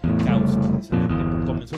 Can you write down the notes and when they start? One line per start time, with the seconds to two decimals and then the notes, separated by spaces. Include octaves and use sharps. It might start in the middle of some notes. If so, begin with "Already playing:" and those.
0.04 E2 A2
0.27 F1 C#3 G3 A3
0.92 F2 A#2
1.09 G1 E2